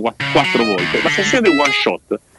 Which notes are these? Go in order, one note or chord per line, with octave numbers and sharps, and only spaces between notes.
C#3
F#3
D#5
D#2
D2
D3
E5
G#4